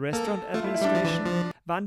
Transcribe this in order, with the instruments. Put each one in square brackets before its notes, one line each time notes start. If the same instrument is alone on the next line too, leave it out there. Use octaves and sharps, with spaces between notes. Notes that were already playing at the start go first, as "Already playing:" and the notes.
[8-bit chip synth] A#3 [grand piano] A4
[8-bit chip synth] A3 [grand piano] F4
[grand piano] E4
E4
[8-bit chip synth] G3
[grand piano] D4
[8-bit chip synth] F3
E3
F3